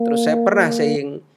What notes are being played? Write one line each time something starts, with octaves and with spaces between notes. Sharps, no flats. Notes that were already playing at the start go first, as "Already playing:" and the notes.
Already playing: A#3
A#3